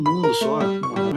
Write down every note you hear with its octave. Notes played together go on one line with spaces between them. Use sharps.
B5
A#4
A3
G3
C#6
G3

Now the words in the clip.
Mundo só. Uhum. Não